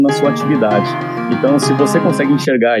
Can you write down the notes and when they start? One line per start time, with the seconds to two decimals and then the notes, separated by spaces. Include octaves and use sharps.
0.09 D#3 G#4
0.24 A#3
0.40 A#2
0.55 F3
0.71 C3 F4
0.86 D#3
1.01 F3
1.17 A#3
1.32 D#3
1.48 G#3
1.62 C3 G#4
1.79 G#3
1.94 D#3
2.09 C4
2.24 F3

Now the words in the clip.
na sua atividade. Então, se você consegue enxergar